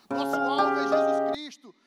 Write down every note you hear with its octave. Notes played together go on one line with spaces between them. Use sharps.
C#3
F5
G4
D#5